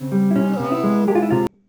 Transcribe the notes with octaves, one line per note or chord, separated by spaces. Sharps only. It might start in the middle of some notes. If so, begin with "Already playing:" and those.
Already playing: C#3 C4
G3
E4
C3 C#4
C3
E4
G#3
G#3 G4
F4
E4
C3 F4